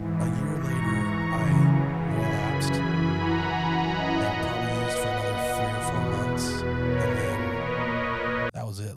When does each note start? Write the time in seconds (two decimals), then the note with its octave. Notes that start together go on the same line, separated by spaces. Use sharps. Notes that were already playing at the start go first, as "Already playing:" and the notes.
Already playing: G#2 E3
0.58 A#5 C#6
1.31 F#2 C#3 E3
2.04 G#5 B5
2.78 F#2 E3
3.14 F#5 A#5
3.87 D#5 F#5
4.24 A#2
4.61 B4 D#5
5.34 B4
5.71 E2 B2
6.08 B4
6.80 A#4 C#5
7.18 A#2
7.54 B4 D#5